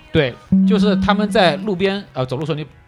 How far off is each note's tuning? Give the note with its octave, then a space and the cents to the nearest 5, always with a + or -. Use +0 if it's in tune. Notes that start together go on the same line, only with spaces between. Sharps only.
G3 -45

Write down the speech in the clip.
对，就是他们在路边呃走路的时候，你